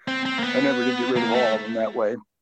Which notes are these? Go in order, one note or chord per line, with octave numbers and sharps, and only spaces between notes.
C4
C4
A#3
B3
A#3
A3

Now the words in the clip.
I never did get rid of all of them that way.